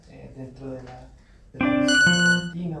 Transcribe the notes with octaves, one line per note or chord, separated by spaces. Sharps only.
C4 D4 D5
F#6
F3